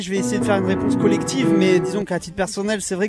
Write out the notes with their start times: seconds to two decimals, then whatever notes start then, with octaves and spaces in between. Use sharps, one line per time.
0.16 B2 B3
0.41 A2 A3
0.67 F#2 F#3
0.83 B2 B3
1.00 E3 E4
1.17 F#3 F#4
1.42 E3 E4
1.60 E4
1.67 F#3 F#4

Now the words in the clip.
Je vais essayer de faire une réponse collective, mais disons qu'à titre personnel, c'est vrai